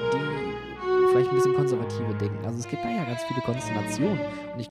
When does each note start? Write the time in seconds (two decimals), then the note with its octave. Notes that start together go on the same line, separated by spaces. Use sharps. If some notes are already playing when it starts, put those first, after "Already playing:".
Already playing: B1 B2 G#3 A#4
0.32 G#4
0.79 F#4
1.25 F#4
1.71 G#2 D#3 G#3
2.63 F4
3.09 E4
3.55 A1 A2 F#3 D#4
4.01 D4